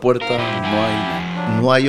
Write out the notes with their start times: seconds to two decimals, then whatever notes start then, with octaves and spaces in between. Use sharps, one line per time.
0.21 G#2 A#4 F5
0.38 A#2 E4 F4 G4 C5
0.63 F3 F#5 G#5
1.36 F#3 D4